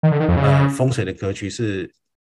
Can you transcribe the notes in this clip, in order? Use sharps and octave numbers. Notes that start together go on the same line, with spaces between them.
D#3
D3
D#3
F2
C#3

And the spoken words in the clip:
呃风水的格局是